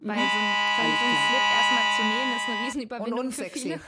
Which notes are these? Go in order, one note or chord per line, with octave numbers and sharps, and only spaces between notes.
G#3 B5